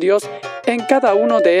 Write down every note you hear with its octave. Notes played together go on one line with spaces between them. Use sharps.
C#3 G3 A#3
F4 G4 A#4 C#5
C5
A4 F#5
D5 E5 G#5
D5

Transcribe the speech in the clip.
Dios en cada uno de